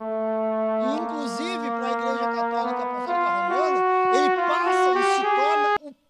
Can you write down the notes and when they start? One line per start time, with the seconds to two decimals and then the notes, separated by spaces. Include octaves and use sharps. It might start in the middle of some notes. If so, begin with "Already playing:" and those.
Already playing: A3
0.92 A#3
2.64 B3
3.08 F4
3.51 F#4
4.37 F4
4.65 F#4
4.95 G4
5.23 G#4